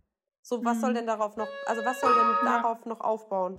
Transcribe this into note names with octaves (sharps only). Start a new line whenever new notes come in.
C#5
A#4 C#6 D#6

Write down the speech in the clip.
So, was mhm. soll denn darauf noch, also was soll denn ja. darauf noch aufbauen?